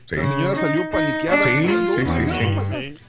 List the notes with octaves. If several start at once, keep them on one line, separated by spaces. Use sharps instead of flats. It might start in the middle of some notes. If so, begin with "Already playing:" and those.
C#3
D#4
D#4
D4
F4
E2
G2